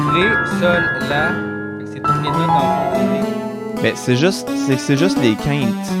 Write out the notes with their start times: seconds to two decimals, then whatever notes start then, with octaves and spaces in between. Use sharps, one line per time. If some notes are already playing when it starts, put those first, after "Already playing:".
Already playing: F2 D3 F3 C6 D6
0.08 E6
0.21 G#6
0.31 F6
0.65 F6
0.73 G#6
1.10 G#6
1.18 G#2 G#3 F6
2.04 E6
2.27 B5
2.49 G#5
2.61 E5
2.71 F5
2.82 F5
2.92 B2 G#3 E5